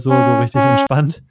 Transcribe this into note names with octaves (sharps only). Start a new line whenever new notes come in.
C#4
C#4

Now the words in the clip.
so, so richtig entspannt.